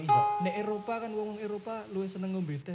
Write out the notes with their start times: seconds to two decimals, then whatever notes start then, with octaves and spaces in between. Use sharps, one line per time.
0.09 G#4 C6